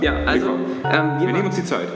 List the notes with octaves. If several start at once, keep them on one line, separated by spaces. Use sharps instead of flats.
G#1 D2 D4 C5 B6
C4 F#4 G#4
C#3 A4 F#5 A#5 F#6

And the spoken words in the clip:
Ja, also, wir, ähm, wir, wir nehmen uns die Zeit.